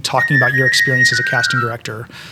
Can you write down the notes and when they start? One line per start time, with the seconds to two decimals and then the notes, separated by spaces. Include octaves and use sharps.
0.18 A#6
0.30 A6
0.41 G#6
0.53 A#6
0.65 A#6
0.72 B6
0.77 A#6
0.94 A#6
1.12 F#6
1.23 G6
1.34 F#6
1.47 F6
1.56 E6